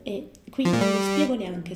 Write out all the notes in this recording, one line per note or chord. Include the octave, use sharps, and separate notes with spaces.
F3
A#2
G3